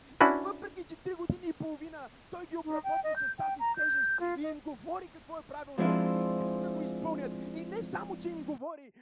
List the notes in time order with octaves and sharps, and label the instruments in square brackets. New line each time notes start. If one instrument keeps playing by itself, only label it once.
[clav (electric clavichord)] C#4 D4 E4 F#4 B4
[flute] D#4
G5
D#5
G6
G5
A#5
G6
F4
D#5
[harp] F3 G#3 C4 D4 E4 F4